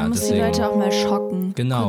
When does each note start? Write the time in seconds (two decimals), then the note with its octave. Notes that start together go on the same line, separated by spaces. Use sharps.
0.19 G#3 G#4 C5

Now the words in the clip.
Man muss Deswegen, die Leute auch mal schocken. Genau.